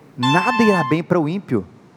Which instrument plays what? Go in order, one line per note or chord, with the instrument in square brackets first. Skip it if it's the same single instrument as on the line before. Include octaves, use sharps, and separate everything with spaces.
[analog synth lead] A5 [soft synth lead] C6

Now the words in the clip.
nada irá bem para o ímpio,